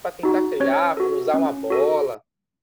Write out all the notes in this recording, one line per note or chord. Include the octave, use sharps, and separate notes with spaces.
D#4 F#4
C#4 C#5
F#4 A4
C#4
F#4 A4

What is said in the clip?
para tentar criar, cruzar uma bola,